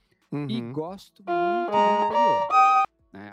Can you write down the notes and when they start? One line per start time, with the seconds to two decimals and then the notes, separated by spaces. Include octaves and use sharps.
1.28 F4
1.71 G#3 A#5
2.13 D5 A#5
2.51 G5 D#6